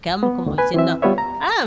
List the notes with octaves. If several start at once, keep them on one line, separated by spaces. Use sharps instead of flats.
B3
D2 D3
B4 G#5
E3 C4 E5
G3 B3 F4 B4 C#5 E5
A#5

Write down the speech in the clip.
quedamos como diciendo, ah,